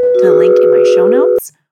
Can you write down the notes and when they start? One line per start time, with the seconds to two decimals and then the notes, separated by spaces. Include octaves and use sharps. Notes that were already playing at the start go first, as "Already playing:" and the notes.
Already playing: B4
0.15 F#4
0.22 G#4
0.43 B4